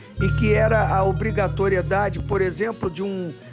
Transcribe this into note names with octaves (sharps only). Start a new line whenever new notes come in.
C2 A2 D3 F6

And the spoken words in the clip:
e que era a obrigatoriedade, por exemplo, de um,